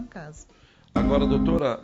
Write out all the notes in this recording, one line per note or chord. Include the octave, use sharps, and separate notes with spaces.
G1 C#2 G#3 C4